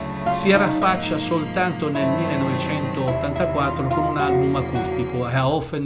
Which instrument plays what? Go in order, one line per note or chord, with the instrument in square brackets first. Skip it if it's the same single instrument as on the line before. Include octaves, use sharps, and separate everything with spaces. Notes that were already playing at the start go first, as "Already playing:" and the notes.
Already playing: [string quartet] D2 C#3 F#3 A3 [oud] E4
[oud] F4
D#4
[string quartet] G#2 F3 A#3 [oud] D#4
[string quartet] G2 D#3 F#3 A3 C4 [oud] E4
[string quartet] E2 C3 D#3 [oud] E4
[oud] E4
F4
F4
[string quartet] E2 C#3 F3 A#3 [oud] F#4
[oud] F#4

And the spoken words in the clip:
Si raffaccia soltanto nel 1984 con un album acustico, A Often